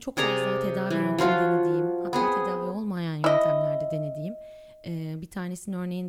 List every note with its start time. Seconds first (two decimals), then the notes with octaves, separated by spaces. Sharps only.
0.17 C3 G#4 D5 A#5
0.90 E3
1.18 F3 F#3 F4 F#4
2.13 B3 C4 G#4
3.24 E4 D#5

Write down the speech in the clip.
çok fazla tedavi yöntemi denediğim hatta tedavi olmayan yöntemlerde denediğim e, bir tanesinin örneğini